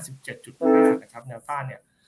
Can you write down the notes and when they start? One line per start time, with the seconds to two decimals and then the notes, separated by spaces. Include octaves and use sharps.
0.62 E3 C4 D#4 A4